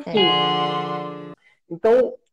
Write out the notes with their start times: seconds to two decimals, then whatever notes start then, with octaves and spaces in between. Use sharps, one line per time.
0.17 D3 F3 D4 G#4 F#5 C6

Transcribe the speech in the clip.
fim. Então,